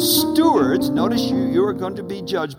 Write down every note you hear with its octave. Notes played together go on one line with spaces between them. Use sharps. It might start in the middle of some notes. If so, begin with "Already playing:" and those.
Already playing: D4 D#4 F4
D#4
D4
C4
D4
A#3
C4
C4